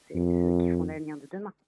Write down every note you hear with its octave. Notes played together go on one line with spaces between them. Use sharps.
F2